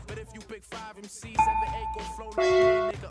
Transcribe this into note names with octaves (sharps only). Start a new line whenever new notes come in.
A5
F#4 E5 F5